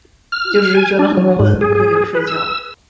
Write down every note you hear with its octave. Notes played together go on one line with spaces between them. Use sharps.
F6
G#5
D4
F#3
G#2
G#4
G#4
B4
E6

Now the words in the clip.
就只是觉得很困，很想睡觉，